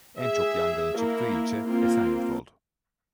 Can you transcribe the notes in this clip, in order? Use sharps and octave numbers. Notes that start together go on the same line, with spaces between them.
G#4 E5
A#3 E4
A#3 C4 F4